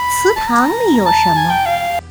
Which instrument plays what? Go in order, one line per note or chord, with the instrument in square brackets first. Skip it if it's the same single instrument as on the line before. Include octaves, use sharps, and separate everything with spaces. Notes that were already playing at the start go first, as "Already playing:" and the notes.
Already playing: [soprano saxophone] B5
A5
A#5
A#5
A5
G#5
G5
F5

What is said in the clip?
祠堂里有什么？